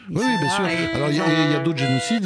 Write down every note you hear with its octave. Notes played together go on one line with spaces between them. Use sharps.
A5
E4
E3
B4 F5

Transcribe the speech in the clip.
Oui, bien sûr. Alors, il y a- d'autres génocides.